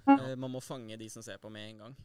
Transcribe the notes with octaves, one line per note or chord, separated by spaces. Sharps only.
C#4